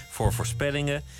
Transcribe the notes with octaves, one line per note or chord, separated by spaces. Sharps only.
A#2